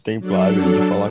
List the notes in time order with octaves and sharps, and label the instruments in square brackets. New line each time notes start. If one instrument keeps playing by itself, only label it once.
[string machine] F#3 D4 A4